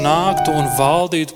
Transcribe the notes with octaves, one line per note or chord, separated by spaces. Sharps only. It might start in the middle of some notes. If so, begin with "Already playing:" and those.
Already playing: D3 F3 G#3 D#5
G5
F#5
G5